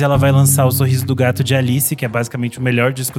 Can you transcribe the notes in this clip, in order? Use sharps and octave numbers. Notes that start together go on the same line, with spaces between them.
G2 C#3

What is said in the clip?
ela vai lançar O Sorriso do Gato de Alice, que é basicamente o melhor disco